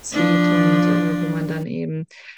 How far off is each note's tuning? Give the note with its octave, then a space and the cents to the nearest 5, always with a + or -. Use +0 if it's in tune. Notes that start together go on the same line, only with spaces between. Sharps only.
F3 +5 D4 +0